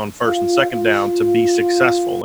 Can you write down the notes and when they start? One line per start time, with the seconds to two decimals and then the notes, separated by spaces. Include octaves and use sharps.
0.27 F4
0.61 F4